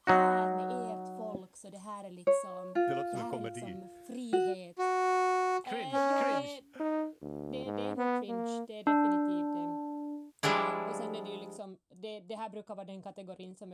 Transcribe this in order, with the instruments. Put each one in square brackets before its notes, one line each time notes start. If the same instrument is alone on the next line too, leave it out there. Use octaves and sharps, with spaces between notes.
[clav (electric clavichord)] F#3 D#4 F#4
[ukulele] C#5
F4
F#4
[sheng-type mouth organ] F#4
C#4
[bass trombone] D#4
D2
G#2
B3
A#3
[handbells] D4
[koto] F3 G3 G#3 D4 E4